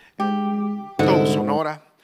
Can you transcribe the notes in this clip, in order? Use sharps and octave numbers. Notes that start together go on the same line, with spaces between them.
G#3 G4
C2 G#2 D3 E4 F#5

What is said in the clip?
en todo Sonora